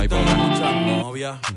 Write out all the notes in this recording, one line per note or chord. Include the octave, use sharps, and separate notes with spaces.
D3 F3 A3 F4
A4
G4
G4
A2 F3 A3 G4
C#4